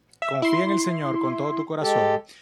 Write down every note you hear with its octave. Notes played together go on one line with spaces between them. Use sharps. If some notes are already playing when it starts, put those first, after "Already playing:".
E5
E4 C6
G#3 G4 A4